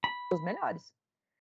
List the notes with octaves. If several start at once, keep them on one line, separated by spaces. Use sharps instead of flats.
B5